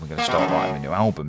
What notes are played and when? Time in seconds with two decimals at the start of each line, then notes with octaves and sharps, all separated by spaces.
0.18 A#3
0.28 B2
0.38 F#2
0.48 F#2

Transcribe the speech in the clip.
we're going to start writing a new album?